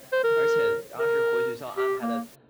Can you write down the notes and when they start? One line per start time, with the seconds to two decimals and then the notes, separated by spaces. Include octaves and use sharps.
0.13 C5
0.24 A#4
1.00 A#4
1.77 G4
2.02 A#3